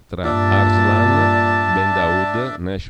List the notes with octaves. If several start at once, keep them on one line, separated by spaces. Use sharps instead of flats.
G2 A#2 D4 D5 E5 A5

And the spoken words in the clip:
tra Arslan, Ben Daoud, Nash